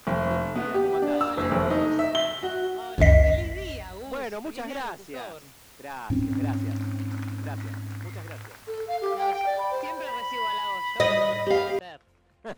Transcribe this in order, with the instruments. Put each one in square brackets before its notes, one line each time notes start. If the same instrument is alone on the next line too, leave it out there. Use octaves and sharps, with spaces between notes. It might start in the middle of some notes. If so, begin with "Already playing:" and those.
[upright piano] F1
B3
G4
D4
E6
F#1
F1
D#4
E5
G7
F#4
[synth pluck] G#1 C#2 F#2 D#5 B6
[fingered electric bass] G#2 C4 C#4
[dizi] A4
F5
G4
G5
G5
D5
B5
C5
[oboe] B5
[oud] D#5
[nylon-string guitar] G4 F5